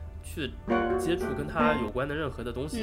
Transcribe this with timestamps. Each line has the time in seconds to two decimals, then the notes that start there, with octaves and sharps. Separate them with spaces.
0.68 G3 A#3 F4 C#5 F#5
0.90 F#4
1.21 A3 G4
1.59 A3 A#3 C5 A5 A#5